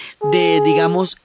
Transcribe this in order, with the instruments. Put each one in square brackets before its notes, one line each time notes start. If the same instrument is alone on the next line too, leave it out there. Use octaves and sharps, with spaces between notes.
[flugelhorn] G#4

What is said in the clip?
de, digamos,